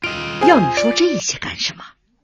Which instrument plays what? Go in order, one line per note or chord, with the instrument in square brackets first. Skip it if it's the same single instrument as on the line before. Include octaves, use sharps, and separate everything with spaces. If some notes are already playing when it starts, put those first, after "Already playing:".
[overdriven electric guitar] F4 D#5 [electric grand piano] D7
[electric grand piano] G#4 C5 G#5
D5 D7